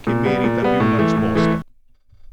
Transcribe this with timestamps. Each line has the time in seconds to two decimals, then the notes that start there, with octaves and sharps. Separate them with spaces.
0.07 A#2
0.25 G3 B3
0.44 A#2
0.62 G3 B3
0.80 A2
0.98 E3 A3
1.16 A2
1.35 E3 A3